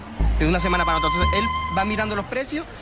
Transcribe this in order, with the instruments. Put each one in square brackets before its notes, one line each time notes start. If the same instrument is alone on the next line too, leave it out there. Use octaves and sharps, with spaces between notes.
[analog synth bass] A1
[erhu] C6
[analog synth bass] D#2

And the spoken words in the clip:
de una semana para otra. Entonces él va mirando los precios